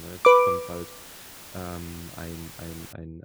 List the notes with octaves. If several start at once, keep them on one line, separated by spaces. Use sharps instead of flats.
B4 D6